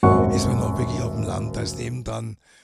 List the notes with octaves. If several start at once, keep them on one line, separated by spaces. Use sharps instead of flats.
D#1 G#1 F#2 F#5 C#6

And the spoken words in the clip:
ist man auch wirklich auf dem Land. Da ist nebendran